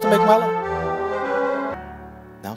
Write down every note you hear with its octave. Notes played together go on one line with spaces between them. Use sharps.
F3 A4
F3
E2 G4
G#3
C5
C#4 B4
C5
A3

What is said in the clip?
também com ela? Não,